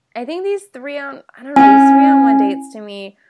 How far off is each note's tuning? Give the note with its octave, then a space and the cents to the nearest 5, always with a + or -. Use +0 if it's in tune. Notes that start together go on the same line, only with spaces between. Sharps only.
C#4 -35 E4 -5 G#5 +0